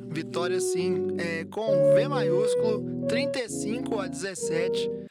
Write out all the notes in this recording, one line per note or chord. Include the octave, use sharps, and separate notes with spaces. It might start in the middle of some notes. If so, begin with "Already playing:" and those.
Already playing: C#2 B2 G3
F#4
G1 G2 F#3
D2 D3 F#3 C#5
B4
E2 B2 F#3
C#5
E2 C#3 E3
F#1 E2 B2 G3 A#4